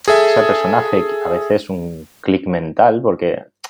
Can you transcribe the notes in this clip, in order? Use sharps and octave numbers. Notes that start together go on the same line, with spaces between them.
G#4 A4 E5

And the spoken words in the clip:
esa persona hace a veces un clic mental porque